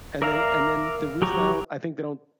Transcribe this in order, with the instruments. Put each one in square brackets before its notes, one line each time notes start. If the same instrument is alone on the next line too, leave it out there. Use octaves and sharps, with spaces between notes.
[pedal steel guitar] A#4 D5 E5 F5 A#5
F#3 G4 A#5 C#6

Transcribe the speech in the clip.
And then and then the reason I don't I think they don't